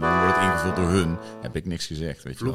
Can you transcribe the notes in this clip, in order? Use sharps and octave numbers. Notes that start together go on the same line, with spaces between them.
E4 F#4 G#4 B4 D5
G#3 A3 B3
A2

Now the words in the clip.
Dan wordt het ingevuld door hun. Heb ik niks gezegd, weet je wel.